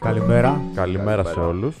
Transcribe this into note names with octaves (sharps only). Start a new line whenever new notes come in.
D#3 F3 A#4
F3 F#3
C#4 F#4 G5 A5
B5